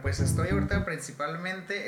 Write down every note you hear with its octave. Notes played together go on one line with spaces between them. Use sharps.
F#2
F2 A2 C3 E3
D#2 C#3 G3 D4
E1 E2 A#2 F#3